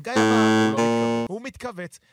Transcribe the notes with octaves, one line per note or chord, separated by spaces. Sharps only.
A2
A#2